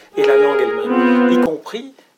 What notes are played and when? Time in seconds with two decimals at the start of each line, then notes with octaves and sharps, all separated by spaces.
0.16 G#4 A#4
0.84 B3 C4 F4